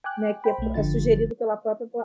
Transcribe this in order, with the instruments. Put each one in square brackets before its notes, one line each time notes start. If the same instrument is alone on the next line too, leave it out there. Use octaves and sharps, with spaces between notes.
[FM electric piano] G5 G#5 D6 F#6
C5 G5 B5
B1 A3
G1 D3 F3 F4 A6